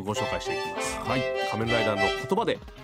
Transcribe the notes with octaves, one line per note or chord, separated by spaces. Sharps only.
G4 C5 E5 A5
G4 D5 A5
A3 C4 A4
G4 C5 E5
G4 D5 G5
D4 G4 E5 G5
G4 E5 G5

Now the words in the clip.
ご紹介していきます。はい。仮面ライダーの言葉で